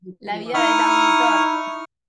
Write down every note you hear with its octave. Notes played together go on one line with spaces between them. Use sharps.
D#4 E4 C#6 D#6 F6